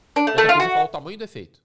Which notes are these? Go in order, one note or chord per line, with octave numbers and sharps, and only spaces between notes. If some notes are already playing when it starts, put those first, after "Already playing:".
D4
A3
A3
F4
F#4